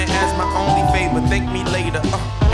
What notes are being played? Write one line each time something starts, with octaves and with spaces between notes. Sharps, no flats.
B5
G3 A5
B5
A5
D3 G5
F#5
B2